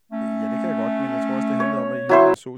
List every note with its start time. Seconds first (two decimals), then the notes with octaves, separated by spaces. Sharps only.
0.12 A3 C#4
1.60 C#5
2.09 F#3 E4 C5